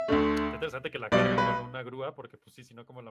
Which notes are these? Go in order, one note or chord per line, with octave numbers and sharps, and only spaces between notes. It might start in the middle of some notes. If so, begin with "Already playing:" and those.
Already playing: E5
D2 D3 A3
B1 B2 G3 D5
B4